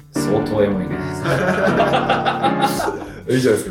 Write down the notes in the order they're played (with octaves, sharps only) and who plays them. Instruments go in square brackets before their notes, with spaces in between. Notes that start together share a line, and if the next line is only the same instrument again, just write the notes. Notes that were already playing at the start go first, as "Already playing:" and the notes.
[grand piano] D2 D3 G3 A#3 D4
F#2 D3 F#3
C#3 F3 A#3 D#4
D3 F3 G#3 C#4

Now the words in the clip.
相当エモいね。いいじゃないです。